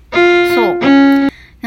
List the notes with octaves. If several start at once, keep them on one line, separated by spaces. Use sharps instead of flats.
F4
C#4